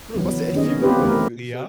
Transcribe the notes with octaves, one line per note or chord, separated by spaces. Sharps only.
C#3 E3 F#3 B3
D#3 B3 C#4 G#4 D#5
B3 C4 F4 G4 B4 C5
C#3 E3 A3 E4 A#4